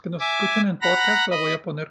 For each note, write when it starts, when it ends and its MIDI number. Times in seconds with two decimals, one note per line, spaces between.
0.20 0.61 76
0.20 0.61 80
0.20 0.61 86
0.82 1.25 78
0.82 1.25 82
0.82 1.25 83
0.82 1.25 94
1.30 1.54 75
1.30 1.54 83